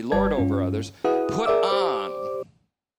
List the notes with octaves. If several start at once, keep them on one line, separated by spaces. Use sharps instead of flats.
G1 G3 B4 D5 A5 G#6
G2 C#4 F4
E4 F#4 G#4 B4 F#5 D#6
G#4 A#4 D5 E5 D6 E6
G4 C5 D5 D6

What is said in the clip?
Lord over others, put on